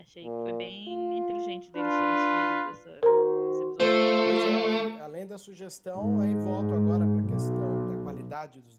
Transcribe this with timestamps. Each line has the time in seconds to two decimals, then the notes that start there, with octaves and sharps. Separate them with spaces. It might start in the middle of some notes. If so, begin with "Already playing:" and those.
0.24 A#2
0.87 F4
1.76 D4 F4 B4
3.03 D#3 F#4 A#4 C5 A#5
3.80 A3 F4 C5
5.96 G#2
7.29 B1